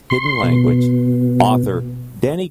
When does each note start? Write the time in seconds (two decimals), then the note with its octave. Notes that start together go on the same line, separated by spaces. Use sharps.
0.10 C6
0.43 B2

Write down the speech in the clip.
Hidden Language, author Danny